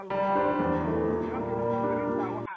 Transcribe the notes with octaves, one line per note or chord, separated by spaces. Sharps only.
G3
D4 G4 C5
E2
E3 A3
A#2
G3 A#3
G3
D4 G4 A#4
A#2